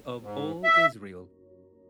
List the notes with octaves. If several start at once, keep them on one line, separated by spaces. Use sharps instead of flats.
G#2
E5